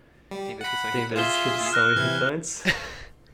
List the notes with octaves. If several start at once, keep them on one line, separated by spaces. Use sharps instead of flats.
G3
F#5 B5
F4 G#4 E5 E7 G7
F6 F#6 A#6
C3 E3 G#6